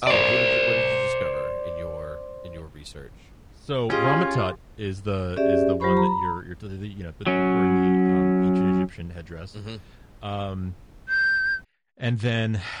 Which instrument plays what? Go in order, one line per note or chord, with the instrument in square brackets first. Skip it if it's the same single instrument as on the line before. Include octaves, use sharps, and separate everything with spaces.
[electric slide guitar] C5 D5
[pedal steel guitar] C#4 [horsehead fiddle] F4 [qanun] G4 G#4 D#5
[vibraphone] C#4 G4 G#4 D5 E5
F#3 F4 G4 C5 B5 C#6
A#5 B5
[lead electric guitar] F#3 C#4
[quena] G6